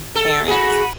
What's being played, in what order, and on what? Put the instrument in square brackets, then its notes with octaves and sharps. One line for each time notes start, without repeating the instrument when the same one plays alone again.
[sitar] A4
[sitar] F#4 G#4 [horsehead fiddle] F#5 B5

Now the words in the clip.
parents